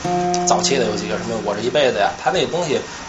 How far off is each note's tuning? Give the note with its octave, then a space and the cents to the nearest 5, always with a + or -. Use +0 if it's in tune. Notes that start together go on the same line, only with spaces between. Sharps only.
F3 +30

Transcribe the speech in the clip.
早期的有几个什么我这一辈子呀，他那个东西